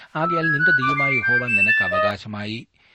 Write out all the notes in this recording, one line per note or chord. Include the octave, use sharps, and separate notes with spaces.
E6
G#6
F#6
D6
C7
D7
G6
E7
A6
D#5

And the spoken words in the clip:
ആകയാൽ നിന്റെ ദൈവമായ യഹോവ നിനക്ക് അവകാശമായി